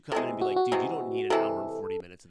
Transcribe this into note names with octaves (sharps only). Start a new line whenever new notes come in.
C3 E3 G#3 A4
F#4
F#4
C3 E3 G#3
C3 E3 G#3 A4